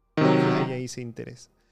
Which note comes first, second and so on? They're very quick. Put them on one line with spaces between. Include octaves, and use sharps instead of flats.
D#3 C3 F#3